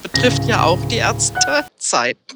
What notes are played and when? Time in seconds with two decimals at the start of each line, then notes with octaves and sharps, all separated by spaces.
0.14 D1 C#3 A#6
1.35 F#5 F#6